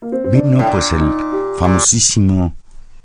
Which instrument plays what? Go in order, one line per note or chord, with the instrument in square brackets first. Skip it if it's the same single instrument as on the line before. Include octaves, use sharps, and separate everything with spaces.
[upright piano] A#3
C4
C4
D4
[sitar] A2
A#2
[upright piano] D#4
G4
[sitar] A#2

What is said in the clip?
vino pues el famosísimo